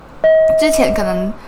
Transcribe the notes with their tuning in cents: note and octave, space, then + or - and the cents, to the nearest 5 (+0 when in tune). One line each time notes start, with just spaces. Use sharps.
D#5 +40